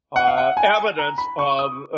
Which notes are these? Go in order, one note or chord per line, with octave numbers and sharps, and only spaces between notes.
F#5
F5
F#5
G#5
A#5
B5
C#6
D#6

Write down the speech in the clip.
uh, evidence of uh,